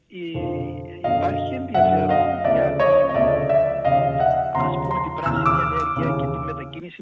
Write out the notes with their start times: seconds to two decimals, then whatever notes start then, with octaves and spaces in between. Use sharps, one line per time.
0.34 F2 D3 F3
1.04 F#2 D3 F#3 D#5 F5
1.74 F#2 D3 F#3 E5 F#5
2.09 D#5 F5
2.44 D2 C#3 F3 D5 E5
2.80 C#5 D#5
3.09 D#5
3.14 D2 C#3 F3 D5 E5
3.49 D5 E5
3.85 D#2 C#3 F3 D#5 F5
4.20 E5 F#5
4.55 D#2 C#3 F3 A#5 C6
4.91 A#5 C6
5.26 D#2 C#3 E3 E6
5.36 F6
5.46 D6 E6
5.96 D#2 C#3 E3